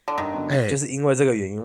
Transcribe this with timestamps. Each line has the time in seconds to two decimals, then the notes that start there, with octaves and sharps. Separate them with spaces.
0.08 D3
0.18 G2 D#3
0.33 D3 F#3 B3